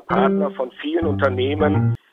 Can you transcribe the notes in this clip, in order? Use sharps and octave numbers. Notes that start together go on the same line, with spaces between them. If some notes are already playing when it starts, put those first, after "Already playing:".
F3
G3
G2
G2
A#2